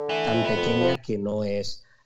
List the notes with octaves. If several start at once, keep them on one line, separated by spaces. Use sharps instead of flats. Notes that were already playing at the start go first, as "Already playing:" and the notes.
Already playing: D3
E3 A3
F2
B3
F2
F3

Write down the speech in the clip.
tan pequeña que no es